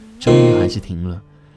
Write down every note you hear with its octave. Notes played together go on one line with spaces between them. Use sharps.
A#2 D#3 C4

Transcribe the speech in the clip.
终于还是停了。